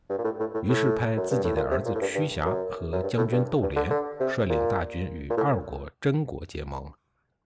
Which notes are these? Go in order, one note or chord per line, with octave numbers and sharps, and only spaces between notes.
G2
A#2
A2
A2
A2
A2
F#2
G2
A2
A#2
C3
A#2
A2
G2
G2
F#2
F#2
G2
A2
G2
G2
D3
D3
C3
A#2
A#2
A2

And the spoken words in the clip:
于是派自己的儿子屈瑕和将军窦连率领大军与二国真国结盟。